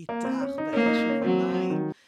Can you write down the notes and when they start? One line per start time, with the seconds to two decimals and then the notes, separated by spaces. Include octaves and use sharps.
0.09 A#3
0.25 C4
0.41 C#4
0.58 D#4
0.73 A#3 C#4
0.86 D#4
0.98 D#4
1.09 C#4
1.22 F#3 C4
1.70 D#3